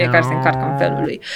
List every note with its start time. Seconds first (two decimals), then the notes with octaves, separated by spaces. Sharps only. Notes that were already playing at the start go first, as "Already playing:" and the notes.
Already playing: B2
0.26 C3
0.71 C#3